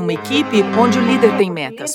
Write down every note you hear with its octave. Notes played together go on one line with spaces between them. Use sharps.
G#2
C4
G3
G#2
C4
C4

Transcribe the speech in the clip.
uma equipe onde o líder tem metas.